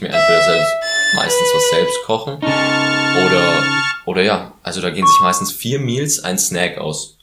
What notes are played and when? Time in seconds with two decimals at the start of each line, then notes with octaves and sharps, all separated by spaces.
0.14 E5
0.84 A6
1.28 B4
2.42 C#3 D#4 A5 C#6 F6
5.02 C#6